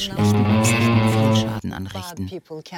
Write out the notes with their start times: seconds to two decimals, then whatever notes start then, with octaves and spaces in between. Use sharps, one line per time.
0.19 G#2
0.34 G#2
0.45 G#2
0.49 A2
0.65 A#2
0.81 A#2
0.96 A2
1.12 A2